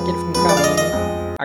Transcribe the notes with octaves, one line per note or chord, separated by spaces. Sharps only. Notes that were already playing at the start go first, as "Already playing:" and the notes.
Already playing: F2 F3 G#3 B4
F2 F3 G#3 B4
D5
F5
D#5
D#5
F2 F3 G#3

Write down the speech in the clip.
querer ficar encarando a